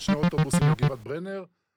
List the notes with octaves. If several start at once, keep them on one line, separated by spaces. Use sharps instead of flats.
G3
F3
D#3
F3
D3
D#3
D3